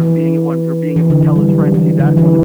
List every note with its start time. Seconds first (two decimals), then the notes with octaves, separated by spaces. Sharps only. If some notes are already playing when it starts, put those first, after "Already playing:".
Already playing: E3
0.96 E3
1.10 D3
1.23 E3
1.36 G3
1.48 F#3
1.74 E3
2.00 D3
2.17 E3